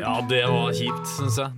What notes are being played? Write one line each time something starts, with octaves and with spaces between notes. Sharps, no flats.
B3 F#5
B2 E3 G#4 B4
A5 A#5 C#6 E6
A2 D#6